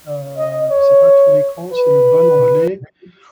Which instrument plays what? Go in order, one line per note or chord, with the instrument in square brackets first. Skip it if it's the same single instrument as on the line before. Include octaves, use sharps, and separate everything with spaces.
[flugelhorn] D#5
C#5
B4